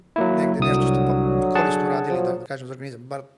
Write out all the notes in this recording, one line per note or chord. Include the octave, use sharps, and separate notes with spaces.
F#3 A#3 E4
C2 D3 F#3 D#6
G#4 F#5 A5
F3 F#3